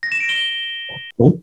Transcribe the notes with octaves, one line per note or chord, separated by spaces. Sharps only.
A#6
E7
D7
G7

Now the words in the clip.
こと？